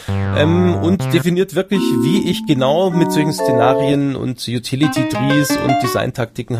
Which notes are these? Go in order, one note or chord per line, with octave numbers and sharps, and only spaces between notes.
G2
C3
A#3 C4 E4 F#4
A3
F#3 D4 F#4 D#5 A#5
C#4 A4 C5 E5 A5
C4
D#4
G#3
C5
D4
F5
F#4